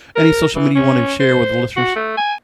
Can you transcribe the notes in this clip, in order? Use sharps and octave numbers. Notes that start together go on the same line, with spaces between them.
A#4
E3
C#4
C5
F#4
A3
G#5